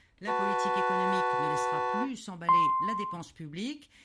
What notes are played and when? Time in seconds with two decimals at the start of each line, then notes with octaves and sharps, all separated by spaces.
0.27 F#4 B4 A5
2.49 C6